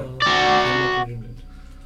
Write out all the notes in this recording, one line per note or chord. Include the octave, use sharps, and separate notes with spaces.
F#4 D5